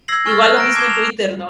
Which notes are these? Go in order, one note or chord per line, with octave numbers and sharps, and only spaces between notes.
E6 G#6 A#6 C7 F#7
G#5 C#6 F6 A6 G7
F6 F#6
A#5 A#6 D7
A5 D6 G#6 C7 E7 G7
E7 F7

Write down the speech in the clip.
igual lo mismo en Twitter, ¿no?